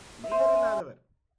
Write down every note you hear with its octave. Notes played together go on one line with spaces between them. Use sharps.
E5
C5
C#4